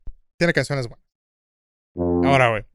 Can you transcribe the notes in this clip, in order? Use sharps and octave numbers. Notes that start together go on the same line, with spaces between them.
F2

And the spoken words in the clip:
Tiene canciones buenas. Ahora, güey.